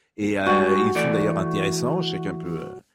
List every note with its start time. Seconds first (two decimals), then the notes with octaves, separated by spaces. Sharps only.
0.46 G#2 G3 F#4
0.95 E3 A3 D5